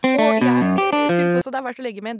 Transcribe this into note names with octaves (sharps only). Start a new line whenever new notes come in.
C4
A3
B2
F#2
G4
D4
F3